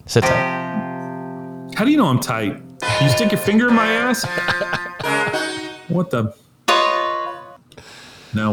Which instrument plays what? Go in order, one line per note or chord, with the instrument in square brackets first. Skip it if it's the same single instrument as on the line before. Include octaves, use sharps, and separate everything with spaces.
[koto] C3 F3 G4
[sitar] F2 F4 B4
A#2 F3
F3
C#3 G#3 A#4
D#4 F#4
[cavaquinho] F4 B4 C#5 D#5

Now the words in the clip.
Sit tight. How do you know I'm tight? You stick your finger in my ass? What the? Now